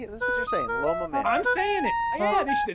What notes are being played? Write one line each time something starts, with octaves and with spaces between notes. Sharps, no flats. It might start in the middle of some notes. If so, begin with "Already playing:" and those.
B4
D#6
A#4
E5
C#4
F5
B4
G#5
A#5
G#3
G4
G#5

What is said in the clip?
This is this what you're saying? Loma Manny. I'm saying it. Yeah, they should.